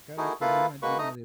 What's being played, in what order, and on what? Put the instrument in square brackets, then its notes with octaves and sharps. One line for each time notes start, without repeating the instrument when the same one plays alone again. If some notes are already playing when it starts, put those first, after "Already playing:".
[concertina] A3 D#4 E4 F#4 G#4 A#4
A#3 E4 F4 A4 B4 F5
G#3 A#3 F#4 B4 C#6
A3 D#4 D#5 A#5